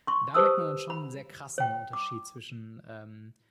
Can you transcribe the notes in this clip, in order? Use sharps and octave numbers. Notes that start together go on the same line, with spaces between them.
C6 C#6
G4 B4 C5 A5 D#6 E6
B5
C#5 G5
D6